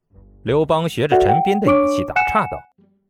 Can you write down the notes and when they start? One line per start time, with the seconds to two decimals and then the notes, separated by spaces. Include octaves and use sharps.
1.11 F#4 A4 B4 D5 E5 F#5
1.28 F#5 G5
1.66 D4 C#5 C#6 D6 D7
2.16 F#5 G#5 F#6 C#7 E7